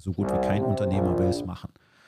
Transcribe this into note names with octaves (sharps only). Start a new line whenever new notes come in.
C2
C3
A#1